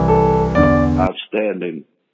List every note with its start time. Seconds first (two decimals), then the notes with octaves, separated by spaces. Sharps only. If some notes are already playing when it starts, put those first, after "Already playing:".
Already playing: C2 C3 E3
0.08 A4
0.55 E2 D3 D5